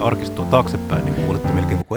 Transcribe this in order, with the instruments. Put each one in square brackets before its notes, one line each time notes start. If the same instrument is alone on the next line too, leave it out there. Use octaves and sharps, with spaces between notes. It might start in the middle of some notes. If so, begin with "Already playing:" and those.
Already playing: [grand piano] G2
A3
[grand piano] F2 [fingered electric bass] F3
[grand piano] A#3
[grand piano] C2 [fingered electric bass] D#3
[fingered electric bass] D3
[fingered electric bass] D#3 [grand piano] B3
[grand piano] F2 [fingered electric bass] D3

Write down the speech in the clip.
arkistoa taaksepäin, niin kuulette melkein koko